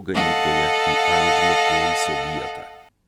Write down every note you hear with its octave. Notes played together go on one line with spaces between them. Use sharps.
A4 D#5 F5 F#5